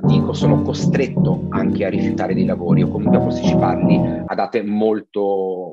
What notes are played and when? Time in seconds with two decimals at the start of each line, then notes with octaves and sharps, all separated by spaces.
0.03 F#2 D3 G3 A#3 D4
0.41 F#2 D3 G3 A#3 D4
0.79 F#1 F2 D3 F#3
1.17 F#1 F2 D3 F#3
1.55 G2 E3 G3 A#3 D4
1.92 G2 E3 G3 A#3 D4
2.30 G1 F#2 D3 F#3 A#3
2.68 G1 F#2 D3 F#3 A#3
3.06 E2 B2 F#3
3.44 E2 B2 F#3
3.82 F1 E2 B2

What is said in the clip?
dico, sono costretto anche a rifiutare dei lavori o comunque a posticiparli a date molto,